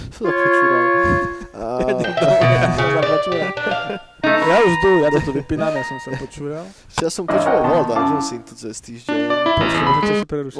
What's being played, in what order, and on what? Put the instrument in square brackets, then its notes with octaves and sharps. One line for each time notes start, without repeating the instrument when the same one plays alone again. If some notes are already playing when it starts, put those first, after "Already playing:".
[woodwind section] F4 C#5
[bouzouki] G5
E5
B2
C#3
D5
G4
D4
F5
[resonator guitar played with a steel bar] A3 D#4 [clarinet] A#5
[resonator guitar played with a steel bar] B4
[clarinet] D#5
A#5
[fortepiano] A1 G2 E4 D#5
A#4 C#5 D#5 F#5 G5
B2 D#3 A5 C6
F#2 E4 F5 A5 D6
[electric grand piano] D4
D5
E4
A1
E2
B5
G#3